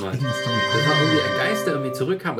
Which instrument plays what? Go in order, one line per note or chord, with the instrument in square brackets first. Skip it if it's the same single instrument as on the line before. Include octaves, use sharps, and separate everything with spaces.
[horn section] C3 D5 [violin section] C6 G6 A#6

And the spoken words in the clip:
Geistern Ach, wegen der Story. Das Ah. war irgendwie ein Geist, der irgendwie zurückkam.